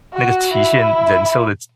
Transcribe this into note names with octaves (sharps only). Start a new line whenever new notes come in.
F#4
E4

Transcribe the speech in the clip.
那个期限忍受的